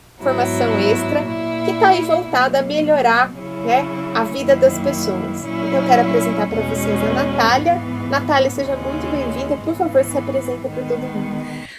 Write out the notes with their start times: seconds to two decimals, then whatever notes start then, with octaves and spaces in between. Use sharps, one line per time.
0.22 G#2 F#3 B3 E4
1.26 A#2 A#3 E4
2.31 B2 F#3 A#3
3.35 C#3 F#3 C#4 E4
4.40 F#2 D#3 A#3 E4
5.44 A#2 F#3 C#4 E4
6.50 E2 B2 G#3 C#4
7.54 G#2 E3 B3
8.59 D#2 C#3 E3 G#3 C#4
9.63 G#2 E3 B3
10.68 D#3 G#3 B3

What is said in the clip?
formação extra que está aí voltada a melhorar, né, a vida das pessoas. Então eu quero apresentar para vocês a Natália. Natália, seja muito bem-vinda. Por favor, se apresenta para todo mundo.